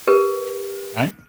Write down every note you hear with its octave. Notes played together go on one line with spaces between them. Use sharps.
G4 A#4 B4